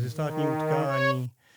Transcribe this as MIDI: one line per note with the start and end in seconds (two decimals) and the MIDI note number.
0.12 0.83 51
0.84 1.11 73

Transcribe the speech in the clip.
mezistátní utkání,